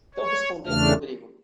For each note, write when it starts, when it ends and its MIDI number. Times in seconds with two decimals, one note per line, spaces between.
0.15 0.49 73
0.66 0.93 40
0.66 0.93 49
0.66 0.93 57
0.66 0.93 62
0.66 0.93 89